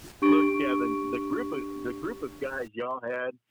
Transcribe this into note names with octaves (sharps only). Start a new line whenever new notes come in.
D4 G4 C#6 D7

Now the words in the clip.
Look, Kevin, the group of the group of guys y'all had,